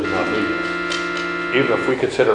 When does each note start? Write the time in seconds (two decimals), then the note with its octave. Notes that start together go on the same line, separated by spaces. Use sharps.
0.04 F3 D4 E4 F4 A#4 E5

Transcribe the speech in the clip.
is not leading us. Even if we consider